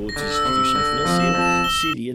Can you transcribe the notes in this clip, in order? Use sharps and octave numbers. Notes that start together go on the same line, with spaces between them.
A#6
D3
E6
C3
E6
D3 A#6
A#6
F2 F3
E7
F2 F3
E7
G7